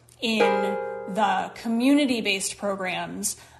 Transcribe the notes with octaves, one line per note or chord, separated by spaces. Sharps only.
G3 G4 G#4 A#4 C5